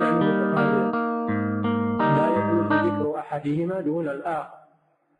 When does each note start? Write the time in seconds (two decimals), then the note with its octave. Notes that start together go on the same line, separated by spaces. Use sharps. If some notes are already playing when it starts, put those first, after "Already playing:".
Already playing: A#3 D#4
0.21 G3
0.57 A#3
0.93 A#3
1.28 G#2
1.64 A#3
1.99 G3 D#4
2.36 G#2
2.70 D4 D#4